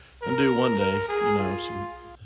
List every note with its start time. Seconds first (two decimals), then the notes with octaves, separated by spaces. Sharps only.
0.22 A#4
0.79 A#4
1.08 G#4
1.38 F4